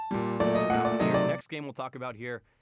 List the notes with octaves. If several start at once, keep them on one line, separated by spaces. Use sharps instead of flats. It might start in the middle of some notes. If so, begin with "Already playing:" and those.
Already playing: A5
A#2 G3
A#2 F#3 A3 D5
D#5
A#2 A3 F#5
D5
C3 D#3 F#3 A3 D#5
D5